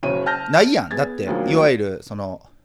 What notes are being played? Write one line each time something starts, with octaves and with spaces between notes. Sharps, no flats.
F#1 F#2 C#3 C#5 D#7
A5 F6 G6 A#6
B3 G#4 G#6 A6
D2 D#3 F3 F#3 A#3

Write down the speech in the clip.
ないやん。だっていわゆるその、